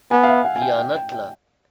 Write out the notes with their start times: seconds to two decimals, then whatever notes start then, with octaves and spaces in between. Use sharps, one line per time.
0.11 B3 G#5
0.23 F5
0.29 E5
0.45 F#5
0.56 G#5
0.62 G5
0.78 G5
0.95 G5
1.12 G5